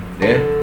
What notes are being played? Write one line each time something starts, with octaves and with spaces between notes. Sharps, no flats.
D3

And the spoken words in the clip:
ya.